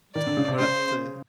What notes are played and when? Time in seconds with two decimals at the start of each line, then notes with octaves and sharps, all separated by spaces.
0.15 D#3 D5
0.27 D3
0.37 C#3
0.48 C3
0.59 C#3 C5